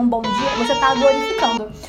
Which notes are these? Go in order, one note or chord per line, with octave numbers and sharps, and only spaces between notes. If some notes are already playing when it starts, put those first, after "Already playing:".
B4
G4
G#4
A4
A#4
A#4
A4
A#4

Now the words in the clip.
um bom dia, você tá glorificando.